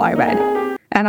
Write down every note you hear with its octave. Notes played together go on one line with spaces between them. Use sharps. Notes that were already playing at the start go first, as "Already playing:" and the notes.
Already playing: A#3
D#4
G#4
C4 G#4
G4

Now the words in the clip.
I read. And